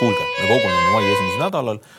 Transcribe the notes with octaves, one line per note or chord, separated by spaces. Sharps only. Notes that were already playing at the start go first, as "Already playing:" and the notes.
Already playing: B4
C#5
C5
B4